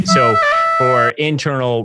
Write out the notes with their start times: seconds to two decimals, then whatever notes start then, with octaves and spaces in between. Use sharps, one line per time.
0.09 E5
0.32 E5
0.43 D5
0.53 E5